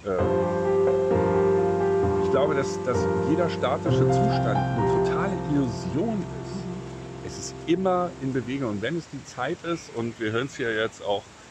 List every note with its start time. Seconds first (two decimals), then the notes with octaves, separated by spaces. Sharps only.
0.19 G2 F3 C5
0.42 G4
0.65 G4
0.87 C5
1.10 G2 F3 A#4
1.34 G4
1.57 F4
1.80 G4
2.03 G2 F3
2.94 G2 F3 A#4
3.86 C2 C3 F3 C5
4.09 F5
4.32 G5
4.55 G5
4.78 C2 C3 F3 A#5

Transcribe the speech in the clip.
Äh, ich glaube, dass, dass jeder statische Zustand eine totale Illusion ist. Mhm. Es ist immer in Bewegung. Und wenn es die Zeit ist, und wir hören es ja jetzt auch